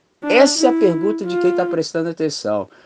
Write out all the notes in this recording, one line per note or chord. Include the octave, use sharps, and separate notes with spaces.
D4
E4
F4